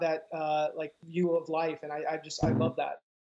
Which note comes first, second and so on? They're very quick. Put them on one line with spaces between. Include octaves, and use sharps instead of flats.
D#3 A2 C3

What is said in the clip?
that uh, like view of life, and I, I just I love that.